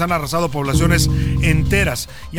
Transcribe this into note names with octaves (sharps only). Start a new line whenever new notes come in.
F1 C2 F2 D#3